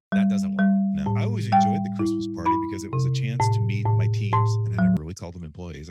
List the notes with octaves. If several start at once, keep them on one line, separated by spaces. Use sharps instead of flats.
G3
G3
A2
G3 G5
E4
E4 B5
C3
A2
A2
A2 C6
F#3